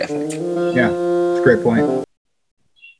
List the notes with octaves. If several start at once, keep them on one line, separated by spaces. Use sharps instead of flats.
D3
D#3
F3
F3
F3
D3
C3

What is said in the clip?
I think. Yeah, it's a great point.